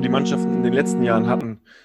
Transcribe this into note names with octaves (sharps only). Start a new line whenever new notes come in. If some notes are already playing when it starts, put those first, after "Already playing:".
Already playing: F#3 A#3
F#3 A#3